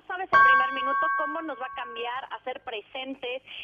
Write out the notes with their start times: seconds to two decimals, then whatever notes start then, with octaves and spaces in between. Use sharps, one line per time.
0.33 C#6 G6